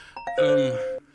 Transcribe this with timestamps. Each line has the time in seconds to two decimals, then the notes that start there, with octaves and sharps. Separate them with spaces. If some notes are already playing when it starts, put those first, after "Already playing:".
0.17 A#5
0.27 F5
0.38 C5
0.48 C5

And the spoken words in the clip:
ähm,